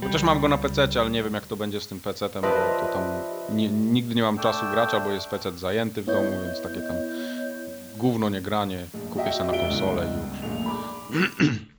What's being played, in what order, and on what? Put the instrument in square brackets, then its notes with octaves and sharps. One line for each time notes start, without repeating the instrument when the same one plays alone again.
[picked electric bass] C#2 G3
[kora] F3 D4 F4 [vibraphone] G4 [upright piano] B4 [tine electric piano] D#5 E5
[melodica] A3 D4 G5 E6
[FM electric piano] B3 E4 C#5 D#5 G6
[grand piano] A#1
F#4 D#5 E5 G5
E1 G#3 F4 E5 D7 G7
G1 C#2 G#2 D#4 G7
A#1 A#2 A3 F7
B5 D6